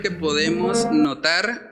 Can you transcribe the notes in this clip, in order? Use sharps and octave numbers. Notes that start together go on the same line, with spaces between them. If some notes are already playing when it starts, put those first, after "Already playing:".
Already playing: D#3
F2 F3
G#3
D#3 A#3
A#3
A#3
C4